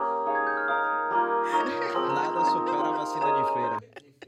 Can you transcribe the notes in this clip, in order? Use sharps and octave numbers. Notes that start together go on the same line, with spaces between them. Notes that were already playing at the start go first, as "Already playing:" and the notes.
Already playing: A#3 C#4 G4 D#6
D#4 G#4 C#5 F5
G#6
G6
F6
D#4 A#4 F5 D#6
G3 A#3 F4
D#4 A#4 C#5 C#6
F3 G#3 C4 C6
A#5
F3 C4 D#4 A#5
D#4 G4 A#4 F5 C6
C#4 G#4 D#5 A#5
C5